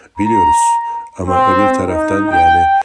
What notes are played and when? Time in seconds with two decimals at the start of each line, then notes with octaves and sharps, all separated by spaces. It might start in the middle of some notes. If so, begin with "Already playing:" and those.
0.18 A#5
1.26 C4
1.89 D#4
2.30 G5